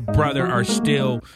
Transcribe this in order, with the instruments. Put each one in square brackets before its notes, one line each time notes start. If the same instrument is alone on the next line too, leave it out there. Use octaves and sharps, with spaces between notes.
[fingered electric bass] G#2 [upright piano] D#4
[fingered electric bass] C#3
[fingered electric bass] F3 [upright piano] F#4
[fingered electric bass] G3
[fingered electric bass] G#3 [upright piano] A#3
[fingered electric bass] A3
[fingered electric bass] G#3 [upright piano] D#4